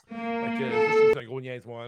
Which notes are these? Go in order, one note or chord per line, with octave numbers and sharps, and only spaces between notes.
A#3
A4